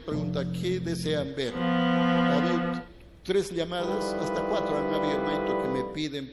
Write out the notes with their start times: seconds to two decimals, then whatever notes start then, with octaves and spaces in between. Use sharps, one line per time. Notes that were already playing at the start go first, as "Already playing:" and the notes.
0.11 F1
1.52 F3 B3
3.78 D3 D#3 F3 G3 E4 B4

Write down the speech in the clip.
preguntar, ¿qué desean ver? Ha habido tres llamadas, hasta cuatro han habido, hermanito, que me piden